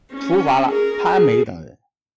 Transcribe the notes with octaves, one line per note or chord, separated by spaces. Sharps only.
C#4
G#4 A#4
G#4